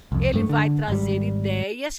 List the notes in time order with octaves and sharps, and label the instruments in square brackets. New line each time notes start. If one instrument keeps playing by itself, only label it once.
[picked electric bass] C2 F2
G2 A3
D3
G#1 G3